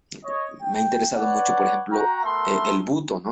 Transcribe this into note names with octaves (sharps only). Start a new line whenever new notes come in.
C#5 D#5
G5
B4 C#5 D5 F#5
F#4 G5 A#5
A3 B3 A#4 E5 A5 C6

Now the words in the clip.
me ha interesado mucho, por ejemplo, eh, el buto, ¿no?